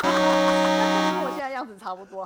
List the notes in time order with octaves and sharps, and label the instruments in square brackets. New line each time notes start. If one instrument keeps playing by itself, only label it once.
[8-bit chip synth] F#3 C#4 D#4